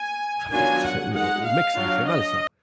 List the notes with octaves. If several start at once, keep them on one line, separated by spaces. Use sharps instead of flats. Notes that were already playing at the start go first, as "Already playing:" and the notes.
Already playing: G#5
D#3 F#3 B3 D4 F4 G#5
F#5
G#3 D#4 F#5
F5
F#3 D4 F4
D#5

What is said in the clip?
ça fait, ça fait- au mec, ça lui fait mal, ça.